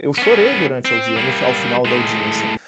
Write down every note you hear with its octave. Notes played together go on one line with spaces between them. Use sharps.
B3 C#4
C4
G3 A#3
A2 G#3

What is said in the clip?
eu chorei durante a audiência, no, ao final da audiência,